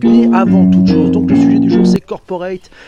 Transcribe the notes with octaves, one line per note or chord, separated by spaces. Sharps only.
A#3 F4 G#4 D#5
G#2 F#3 C#4
F#2 F3 C4 D#4 A#4
A#2 F3 A#3 C#4
F#3 A#3 F4